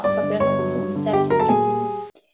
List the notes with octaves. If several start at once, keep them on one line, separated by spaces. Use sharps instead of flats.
G2 D5 D6
D3
G1 C#5 C#6
F#3
G2
D3
G1 G4 G5
F#3 A#4 A#5
A4 A5
A#2 G#4 G#5
G3